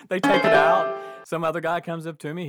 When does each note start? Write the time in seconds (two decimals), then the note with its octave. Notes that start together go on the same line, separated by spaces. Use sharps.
0.23 C#4
0.34 C5
0.44 A3
0.54 G4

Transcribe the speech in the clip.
They take it out. Some other guy comes up to me.